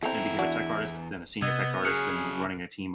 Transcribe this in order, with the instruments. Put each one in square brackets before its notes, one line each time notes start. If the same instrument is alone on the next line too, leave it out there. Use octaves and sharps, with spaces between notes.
[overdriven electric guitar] E2 A#5 [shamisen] C4 A4 [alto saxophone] E4
[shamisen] D4 F#4
[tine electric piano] C3 E6 G#6 [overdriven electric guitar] B3 [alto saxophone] D#5
[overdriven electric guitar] C#3 F#3 [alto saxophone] G#4 [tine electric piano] F6 F#6 C#7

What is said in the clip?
and became a tech artist then a senior tech artist and was running a team